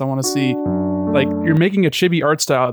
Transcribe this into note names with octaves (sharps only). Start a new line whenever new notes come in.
D4 F#4
F#2
A3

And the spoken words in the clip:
I want to see like you're making a chibi art style.